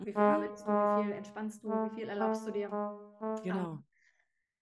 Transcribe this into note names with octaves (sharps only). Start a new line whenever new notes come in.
G#3
G#3
A3
A3
G#3
A3